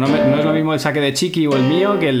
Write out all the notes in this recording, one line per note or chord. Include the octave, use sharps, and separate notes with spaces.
A2 G3 A#3 D4 A4
G3 C4 G4 A#4